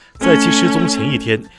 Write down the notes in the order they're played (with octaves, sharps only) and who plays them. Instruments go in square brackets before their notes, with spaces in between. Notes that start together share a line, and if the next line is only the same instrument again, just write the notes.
[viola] A3 C#4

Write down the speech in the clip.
在其失踪前一天，